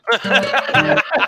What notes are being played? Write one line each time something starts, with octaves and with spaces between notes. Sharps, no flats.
G3 A#3
C#5 E5
F2 D#3 G3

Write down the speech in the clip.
well,